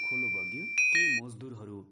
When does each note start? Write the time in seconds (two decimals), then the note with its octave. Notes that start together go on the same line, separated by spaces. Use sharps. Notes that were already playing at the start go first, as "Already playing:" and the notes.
Already playing: D7
0.78 D#7
0.95 A#6